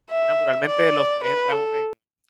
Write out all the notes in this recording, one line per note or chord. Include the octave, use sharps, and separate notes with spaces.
E5
D5
B4
A4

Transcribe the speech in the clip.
naturalmente los tres entramos en